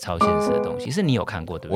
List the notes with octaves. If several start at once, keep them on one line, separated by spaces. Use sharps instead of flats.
G#3 D6
B3